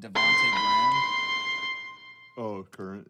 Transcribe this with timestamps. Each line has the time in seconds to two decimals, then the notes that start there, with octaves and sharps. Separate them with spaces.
0.15 C6
0.55 B5
0.94 C6